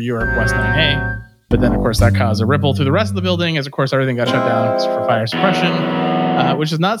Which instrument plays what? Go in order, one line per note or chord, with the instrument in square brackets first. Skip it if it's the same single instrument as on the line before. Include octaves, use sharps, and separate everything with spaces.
[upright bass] A#1 A2 [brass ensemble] C3 F#3 [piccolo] G6
[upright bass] G1
G2
[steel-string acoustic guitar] F3 G#3 C4 E4
[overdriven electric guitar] E2 F#3